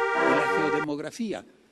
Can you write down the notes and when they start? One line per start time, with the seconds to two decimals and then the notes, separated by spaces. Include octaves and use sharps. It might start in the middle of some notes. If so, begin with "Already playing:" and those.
Already playing: G4 A#4
0.15 E3 G3 C4 E4
0.45 G2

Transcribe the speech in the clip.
y la geodemografía